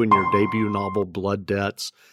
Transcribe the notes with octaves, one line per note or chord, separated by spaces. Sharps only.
C6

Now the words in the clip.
and your debut novel, Blood Debts,